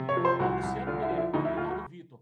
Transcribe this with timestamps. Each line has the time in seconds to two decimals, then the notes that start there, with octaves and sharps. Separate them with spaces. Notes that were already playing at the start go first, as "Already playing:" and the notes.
Already playing: C3
0.09 C#5
0.17 F3
0.25 C5
0.40 C2 F#4
0.63 C2
0.87 D3 F4
1.02 E4
1.11 F3
1.18 E4
1.34 D2 D#4
1.45 E4
1.56 D2 F4
1.69 F#4